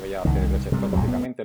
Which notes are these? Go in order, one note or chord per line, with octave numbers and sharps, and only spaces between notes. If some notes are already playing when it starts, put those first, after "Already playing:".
C2 D#3
C3 G3
A#1 F2 F#3
B3